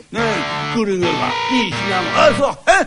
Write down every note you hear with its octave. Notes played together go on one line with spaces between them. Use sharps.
D2 D3
B2 A4
A#4 B4
A#2 G3